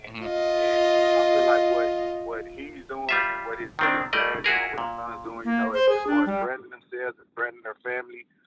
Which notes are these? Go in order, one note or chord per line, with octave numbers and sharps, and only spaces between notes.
F4 D#5
G3 F4 E5
D#3 C4 D4
G3 A3 D5 D#5
E4 F#4 G#4 A#4
A#2
A#3
C5
G#4
D4
G3